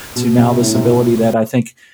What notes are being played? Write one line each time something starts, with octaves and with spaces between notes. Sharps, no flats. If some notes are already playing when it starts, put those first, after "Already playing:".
B2
C3
A2
C3
B2